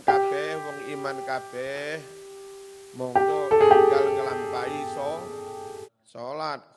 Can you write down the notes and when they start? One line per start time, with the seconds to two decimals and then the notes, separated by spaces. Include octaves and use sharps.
0.08 G4
3.15 G4
3.51 A4
3.61 G#4
3.71 G4